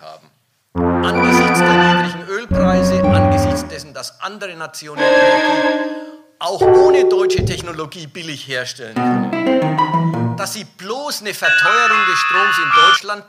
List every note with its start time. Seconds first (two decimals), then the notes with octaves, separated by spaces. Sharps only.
0.75 F2
1.14 F2 B3 D7
1.55 F3 A5 F#6
2.51 F1 F#2 C#5
3.03 E2 G2 D4 G5
4.97 D4 D#4 C5 G#6
6.61 F#4 G4 A4 D#5 F#5
8.96 B2
9.11 C2
9.33 E4
9.47 C4
9.62 D#3
9.78 B5
9.93 E3
10.14 A#2
11.44 F#6 G#6 A#6 E7 F#7
11.63 D#6 E6 D7
11.78 A6
11.90 C#6 F#6 C7 D#7
12.34 C#6 A6 F7 F#7
12.71 D6 F6 F#6 D7 G7